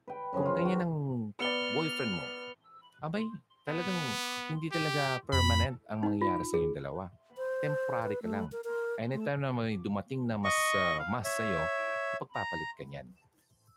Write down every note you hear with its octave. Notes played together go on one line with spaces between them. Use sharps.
B4 G5
F#2 F3 F#3 G#4
F4
D#3 F#3 F#4
B3 D5 F6 C#7 G7
B3
G4
F2 B5
D#4
F4
G#4
C5
B4
A3
A#4
A#4
A3
D#5 C#6
F5
C#5 E5
A#5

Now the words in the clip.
Kung ganyan ang boyfriend mo, abay, talagang hindi talaga permanent ang mangyayari sa inyong dalawa. Temporary ka lang. Anytime na may dumating na mas uh, mas sa'yo, ipagpapalit ka niyan.